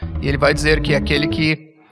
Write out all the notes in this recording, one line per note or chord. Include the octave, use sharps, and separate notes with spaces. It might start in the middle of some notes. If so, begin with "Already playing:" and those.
E2
D#2
A#1
D3
G#1
D3
G#3
D2
E4
G#2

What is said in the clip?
E ele vai dizer que aquele que